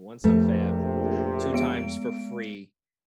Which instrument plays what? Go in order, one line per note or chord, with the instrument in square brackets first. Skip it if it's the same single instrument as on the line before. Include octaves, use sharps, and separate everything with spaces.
[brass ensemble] A#1 C3 [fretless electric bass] F2 [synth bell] F3 B4 [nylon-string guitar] A3
[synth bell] G#3 B3 D7